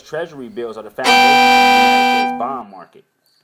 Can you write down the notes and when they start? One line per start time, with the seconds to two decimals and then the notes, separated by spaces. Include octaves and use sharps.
1.04 B3 G5